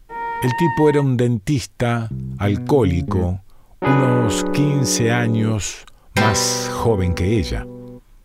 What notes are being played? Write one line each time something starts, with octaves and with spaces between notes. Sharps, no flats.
A#4
A#5
C2
B2
C#3
G#2
F#3 D4 G#4 B4
B2 G3 B4 C5 A5 C6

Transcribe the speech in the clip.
El tipo era un dentista, alcohólico, unos quince años más joven que ella.